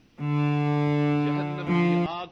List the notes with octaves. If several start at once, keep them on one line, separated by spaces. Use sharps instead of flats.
D3
F3